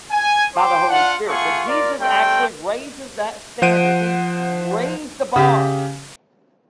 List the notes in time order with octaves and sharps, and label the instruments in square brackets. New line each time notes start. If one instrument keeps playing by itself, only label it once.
[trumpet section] G#5
C5 G5 C6 D6
D4 F4 F#5
A3 F4 G#4 F#5 C#6
F4 A#4 D5
G3 A3 C4 G5
[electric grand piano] F3 C5 F#5 D7 D#7
[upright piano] C#3 G4